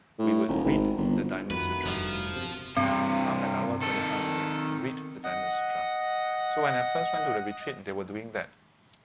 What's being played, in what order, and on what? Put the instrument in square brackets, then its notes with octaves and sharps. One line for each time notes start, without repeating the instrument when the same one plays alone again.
[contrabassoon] A2
D#1
G#1
G1
[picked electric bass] F2 [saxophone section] D#3 A3 F#4 [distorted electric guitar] B4
[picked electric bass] F1 G2 [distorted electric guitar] F3
[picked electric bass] C3
[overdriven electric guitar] G2 C3 [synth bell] C4
[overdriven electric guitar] D#3 A4
[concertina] D#5 F#5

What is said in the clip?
we would read the Diamond Sutra. Yeah, half an hour, 25 minutes, read the Diamond Sutra. So when I first went to the retreat, they were doing that.